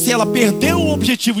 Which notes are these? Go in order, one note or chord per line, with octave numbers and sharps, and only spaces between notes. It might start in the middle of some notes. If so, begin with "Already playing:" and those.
Already playing: E3 F#4
G#3
F#2